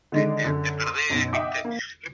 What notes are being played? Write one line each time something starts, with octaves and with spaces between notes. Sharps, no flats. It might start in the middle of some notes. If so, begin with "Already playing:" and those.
D3 D#3 G#3 D4
F#2 D3
C6
B1 F#2
D#5 E5 F#5 G5 D6 D#6
A#3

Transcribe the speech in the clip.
te, te perdés, ¿viste?